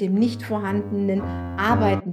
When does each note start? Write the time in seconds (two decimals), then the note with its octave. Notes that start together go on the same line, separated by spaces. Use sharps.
0.12 G#2
0.64 G2
1.16 F2
1.68 G2